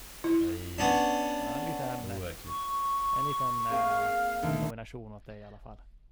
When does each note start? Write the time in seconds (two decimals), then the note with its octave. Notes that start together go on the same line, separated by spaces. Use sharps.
0.24 E4
0.78 B3 C#4 D4
2.46 C#6
3.70 A#3 C4 G#4 F5
4.43 D2 D#3 A3